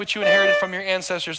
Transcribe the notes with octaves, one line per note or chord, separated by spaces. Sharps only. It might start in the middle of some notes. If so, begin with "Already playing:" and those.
D5